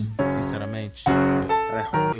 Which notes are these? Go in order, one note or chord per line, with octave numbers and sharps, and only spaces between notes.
F#1 F#2 C#3 F#3 C#4 C#5
F#1 F#2 C#3 F#3 F#4 F#5
A4 A5
D#3 F#3 A#4 A#5